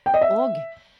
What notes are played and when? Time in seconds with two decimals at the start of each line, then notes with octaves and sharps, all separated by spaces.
0.06 G5
0.14 D#5
0.21 E5